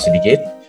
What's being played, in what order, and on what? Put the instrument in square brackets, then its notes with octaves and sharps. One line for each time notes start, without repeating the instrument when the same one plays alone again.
[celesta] D#5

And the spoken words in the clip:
sedikit,